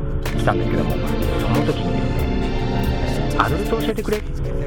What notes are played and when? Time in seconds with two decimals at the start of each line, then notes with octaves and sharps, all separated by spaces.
0.23 A#2 A3 D4 F4 A4
0.58 A4 C5
0.94 A#4 D5
1.29 D5 F5
1.65 A#2 G3 C4 F5 A5
2.01 F5 A5
2.37 G5 A#5
2.72 F5 A5
3.09 D3 A3 D4
3.43 F5 A5